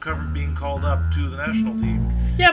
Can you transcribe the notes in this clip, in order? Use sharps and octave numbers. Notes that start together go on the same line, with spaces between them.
D#2
E2
A3
A#1